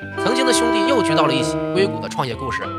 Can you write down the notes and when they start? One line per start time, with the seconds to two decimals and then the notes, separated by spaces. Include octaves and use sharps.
0.17 E4 G4
1.09 D#3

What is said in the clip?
曾经的兄弟又聚到了一起，硅谷的创业故事